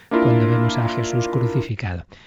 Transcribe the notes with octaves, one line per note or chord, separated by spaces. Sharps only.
A#3 D4 E4 F4 A#4